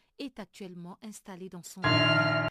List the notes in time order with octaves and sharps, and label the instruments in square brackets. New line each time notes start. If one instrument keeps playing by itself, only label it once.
[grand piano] A#1 D#3 G#6 [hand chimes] E5 C6 C7 [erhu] F6